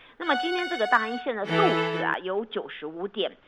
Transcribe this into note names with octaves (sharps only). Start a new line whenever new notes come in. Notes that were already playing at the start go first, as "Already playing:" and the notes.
F#5
E3 A4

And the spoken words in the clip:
那么今天这个大阴线的肚子啊，有九十五点。